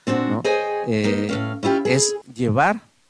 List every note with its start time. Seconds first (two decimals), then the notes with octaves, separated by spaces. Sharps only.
0.07 A#2 C4 D4 F#4
0.44 G#4 C5 C#5 D#5 G5 G#5
1.04 A#3 D#4
1.29 A2 C#4 F5
1.63 C#4 E4 F4 G4
1.85 G#4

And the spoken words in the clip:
¿no? es llevar,